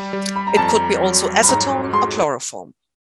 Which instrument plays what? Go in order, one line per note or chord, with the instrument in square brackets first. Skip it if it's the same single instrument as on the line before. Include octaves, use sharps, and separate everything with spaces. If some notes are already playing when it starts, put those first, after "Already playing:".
Already playing: [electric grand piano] G3
G3
[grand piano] B5
A#5
[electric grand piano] F2 [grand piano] A5
[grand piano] A#5
[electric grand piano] F#3
[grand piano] B5
[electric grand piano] G#2 [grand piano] A#5
[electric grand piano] G#3 [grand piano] C6